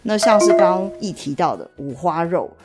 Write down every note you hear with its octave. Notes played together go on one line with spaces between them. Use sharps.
E5
D#5
F4
E5
D#5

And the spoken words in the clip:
那像是刚刚一提到的五花肉，